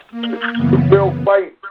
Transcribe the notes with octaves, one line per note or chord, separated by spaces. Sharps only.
A#3
F#2 C#3 E3 B3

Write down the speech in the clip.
The real fight